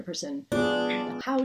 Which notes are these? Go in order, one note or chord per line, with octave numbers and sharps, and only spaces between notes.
B3 D4 F4 G#4